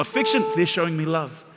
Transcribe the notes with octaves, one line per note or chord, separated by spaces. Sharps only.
A4